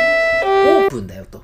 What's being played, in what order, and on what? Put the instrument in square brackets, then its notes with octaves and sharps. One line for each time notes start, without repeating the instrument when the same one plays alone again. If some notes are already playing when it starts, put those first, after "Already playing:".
Already playing: [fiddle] E5
G4